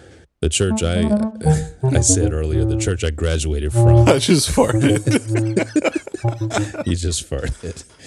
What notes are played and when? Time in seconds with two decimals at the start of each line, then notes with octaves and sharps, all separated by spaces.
0.70 A3
0.95 G#3
1.02 A3
1.10 G#3
1.20 A3
1.45 D#3
1.83 C3
1.95 A#2
2.09 F#2
2.21 G#2
2.46 A2
3.72 A#2
4.73 A2
4.89 G#2
5.07 A2
5.23 A2
6.24 A#2
6.41 A2
6.58 G#2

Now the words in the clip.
the church I I said earlier, the church I graduated from. i just farted you just farted.